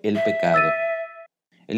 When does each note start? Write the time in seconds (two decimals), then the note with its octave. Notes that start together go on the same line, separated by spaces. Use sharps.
0.15 E5
0.54 E6 A6 D#7